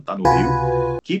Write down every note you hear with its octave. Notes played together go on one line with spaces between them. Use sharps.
C#2 C3 F4 F#4 B4 G#5